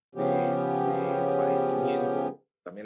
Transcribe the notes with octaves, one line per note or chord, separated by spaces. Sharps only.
C#3 F3 B3 C#4 G4